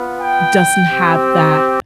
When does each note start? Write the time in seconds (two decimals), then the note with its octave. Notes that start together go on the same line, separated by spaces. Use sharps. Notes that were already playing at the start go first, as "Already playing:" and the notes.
Already playing: B3 F4
0.21 G5
0.88 C4 G4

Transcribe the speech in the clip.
doesn't have that,